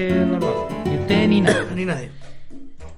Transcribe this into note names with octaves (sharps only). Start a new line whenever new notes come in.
F#3 A3 C#4 F4 C#5
G#4 A4 B4 D5 E5
D3 G#3 A3 D4
G2 F#4 G5
G#2 F3 D4 D#4 A#4 G5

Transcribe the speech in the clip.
es que no lo haga. Ni usted ni nada. Ni nadie.